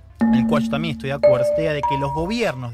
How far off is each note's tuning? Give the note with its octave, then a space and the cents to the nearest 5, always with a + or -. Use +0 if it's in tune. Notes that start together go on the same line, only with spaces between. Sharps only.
A3 +45
D5 +10
A#5 +40